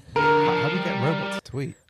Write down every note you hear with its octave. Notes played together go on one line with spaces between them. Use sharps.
D3 A#4
F3
G3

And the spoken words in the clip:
how, how do you get a robot to tweet?